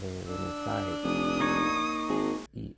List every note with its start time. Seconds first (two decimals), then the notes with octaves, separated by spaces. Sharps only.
0.29 D4 E6
1.03 F1 D#6
1.40 A#3 D#4 C#5
2.09 G#1 G#4